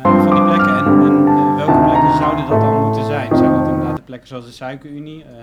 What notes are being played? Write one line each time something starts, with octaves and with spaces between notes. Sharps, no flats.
G2 F3 C4 C6
D6
F6
G2 D3 G3 C4
A5
D2 C3 D#3 A5
A#5
C6
A1 A2 A3
F1 F2 D#3